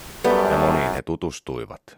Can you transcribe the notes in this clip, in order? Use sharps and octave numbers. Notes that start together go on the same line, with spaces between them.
F#2 G3 A3 B3 G4